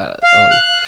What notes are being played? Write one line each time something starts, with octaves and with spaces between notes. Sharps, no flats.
F5
F#6